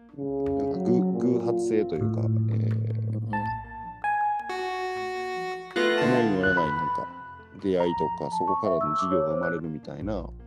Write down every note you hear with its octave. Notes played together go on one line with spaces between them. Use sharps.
C#3
F#3
A#2
F4
A2
A5
G#5
F#4
A3 B3 F4 F#6 A#6
D3 A5
F#6
B5
A#5
A5
C#6
E5
E6
D6
C#5
C5
F#6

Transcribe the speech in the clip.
なんか偶偶発性というか、えーうん思いもよらないなんか出会いとかそこからの事業が生まれるみたいな